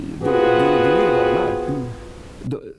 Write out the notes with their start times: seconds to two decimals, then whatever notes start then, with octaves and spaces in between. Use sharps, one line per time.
0.23 B3 C4 F4 F#4 G#4 B4